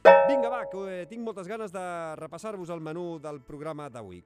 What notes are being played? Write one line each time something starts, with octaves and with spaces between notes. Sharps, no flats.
A#4 C#5 D#5 E5 G#5 A#5